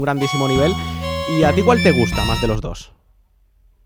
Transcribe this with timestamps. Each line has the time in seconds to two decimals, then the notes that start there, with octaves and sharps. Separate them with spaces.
0.17 F#5 C#6
0.56 E2
1.01 C#5 C6
1.43 F2 F3
1.75 A6 D7
2.12 D#1 B1 A#5 E6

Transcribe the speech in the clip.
grandísimo nivel. ¿Y a ti cuál te gusta más de los dos?